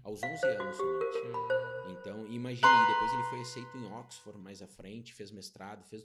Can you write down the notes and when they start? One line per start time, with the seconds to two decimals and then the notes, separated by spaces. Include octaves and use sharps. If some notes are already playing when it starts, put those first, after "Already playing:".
0.23 F5
0.43 C5
0.60 F#4
0.79 G4
1.01 A#4
1.15 A#4
1.34 B5
1.50 C5
2.63 B4 A#5 C6